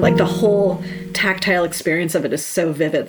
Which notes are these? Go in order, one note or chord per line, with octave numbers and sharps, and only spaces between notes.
E3 F#3 A#3 A#4